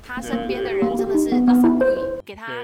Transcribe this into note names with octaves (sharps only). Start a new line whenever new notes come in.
A#3
A#3
G4
G4
A#3
G4
D#4
B3
B3
E4
C5
C5